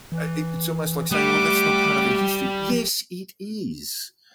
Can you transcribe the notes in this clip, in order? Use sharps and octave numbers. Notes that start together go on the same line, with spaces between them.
E3
G3 A3 G4 F#5 D6